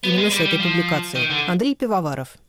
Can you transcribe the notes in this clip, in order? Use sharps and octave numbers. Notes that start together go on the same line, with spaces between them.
B3
G#3
G3
G3
F3
D#3
D3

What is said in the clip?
именно с этой публикацией. Андрей Пивоваров.